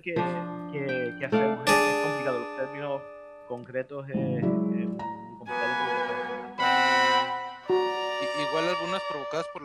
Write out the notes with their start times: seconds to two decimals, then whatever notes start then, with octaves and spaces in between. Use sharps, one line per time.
0.16 F3 D4
0.89 G5
1.32 A3 D5 F5 F#5
1.67 D4 G#4
4.14 A1 C#3
4.42 F#3 G#3 E4 D5
4.99 A#5
5.48 F#3 A#3 B3 B4 G#5
6.59 B2 C4 F#5 B5
7.70 F#4 D5 A#5